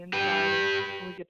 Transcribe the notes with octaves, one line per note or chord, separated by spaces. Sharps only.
G4 B4